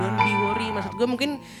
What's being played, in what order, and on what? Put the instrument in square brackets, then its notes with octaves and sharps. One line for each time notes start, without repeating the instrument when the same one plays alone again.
[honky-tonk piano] A5 B5 D7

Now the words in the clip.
don't be worry. Maksud gue mungkin